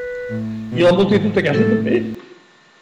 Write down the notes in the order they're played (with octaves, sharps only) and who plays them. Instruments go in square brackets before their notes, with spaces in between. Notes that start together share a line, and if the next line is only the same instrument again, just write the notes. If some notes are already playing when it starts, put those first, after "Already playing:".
Already playing: [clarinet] B4
[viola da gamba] A2
B2
G#2
[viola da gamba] A2 [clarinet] A4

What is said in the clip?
I la multitud aquesta també.